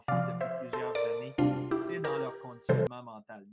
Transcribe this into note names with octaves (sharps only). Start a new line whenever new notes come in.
C3 F3 D5 F5
C5 E5
A4 C5
A#4 D5
C3 G3 D4 F4
E4 G4
G4 A#4
C3 E3 G3 A4 C5